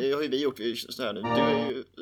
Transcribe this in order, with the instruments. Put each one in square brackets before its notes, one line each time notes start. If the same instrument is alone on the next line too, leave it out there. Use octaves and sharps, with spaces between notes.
[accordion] D#2 D5 A#5 [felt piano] A#2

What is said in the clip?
det har ju vi gjort. Vi, så här, du är ju